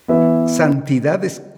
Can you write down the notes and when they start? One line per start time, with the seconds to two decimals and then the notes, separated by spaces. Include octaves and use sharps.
0.08 E3 B3 E4 E5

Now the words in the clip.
Santidad es